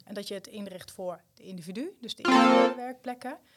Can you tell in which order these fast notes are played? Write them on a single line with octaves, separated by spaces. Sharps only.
F4 C4 A4 A#3